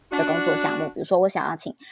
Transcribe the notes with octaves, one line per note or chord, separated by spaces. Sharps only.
D4 F#4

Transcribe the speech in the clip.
的工作项目，比如说我想要请